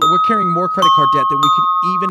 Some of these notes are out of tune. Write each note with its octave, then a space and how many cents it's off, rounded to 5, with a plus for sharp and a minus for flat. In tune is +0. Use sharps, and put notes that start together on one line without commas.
D#6 +30
C#6 -45
D#6 +15